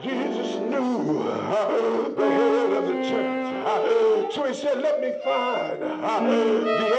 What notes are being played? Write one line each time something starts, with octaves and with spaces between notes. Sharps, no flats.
G3 A3 B3 D4 F4 F#4
C#4
C4
A4
F5
D#4
A#3 D4
D#5 E5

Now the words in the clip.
Jesus knew the head of the church. So he said, let me find the